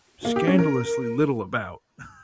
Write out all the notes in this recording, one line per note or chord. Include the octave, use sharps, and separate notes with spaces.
A#3
G4
C#4
A#4